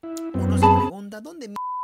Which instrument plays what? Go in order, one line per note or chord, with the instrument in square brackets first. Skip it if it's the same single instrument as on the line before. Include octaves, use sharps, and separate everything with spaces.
[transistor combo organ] E4
F#2 B3 C4
[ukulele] G#4 A5 B5